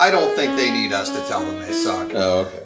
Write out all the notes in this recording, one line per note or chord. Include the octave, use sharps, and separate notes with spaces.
G#4
C#4
C#4
D#4
E4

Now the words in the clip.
I don't think they need us to tell them they suck. Oh, okay.